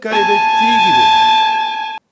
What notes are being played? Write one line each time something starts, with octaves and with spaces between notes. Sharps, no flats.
G#5 A5